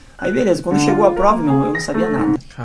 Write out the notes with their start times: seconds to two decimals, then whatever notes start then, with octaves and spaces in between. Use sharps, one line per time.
0.19 F#6
0.71 D3
0.88 F4
1.16 A#4
1.29 A#3
1.50 G#4
1.75 A#6
1.94 A3
2.18 G#2